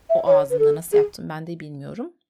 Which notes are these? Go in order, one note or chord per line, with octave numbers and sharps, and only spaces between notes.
E5
C#5
B4
A4
G#4